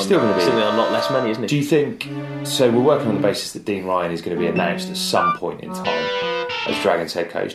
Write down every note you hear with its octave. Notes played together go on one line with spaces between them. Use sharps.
B3 D4 D#4 D5 E5
C#3 D4
G3 A#3
F#3 E7
D6 F6 F#6
F#3
G3 B4
F3
A4 A#4
A3 C4 D4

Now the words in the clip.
still going to be- be on a lot less money, isn't it? Do you think? So we're working on the basis that Dean Ryan is going to be announced at some point in time as Dragons head coach.